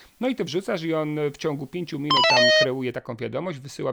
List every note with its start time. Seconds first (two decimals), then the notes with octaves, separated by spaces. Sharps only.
2.11 C6
2.17 B5
2.24 E5
2.30 A5
2.37 D#5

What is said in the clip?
No i to wrzucasz i on w ciągu 5 minut tam kreuje taką wiadomość, wysyła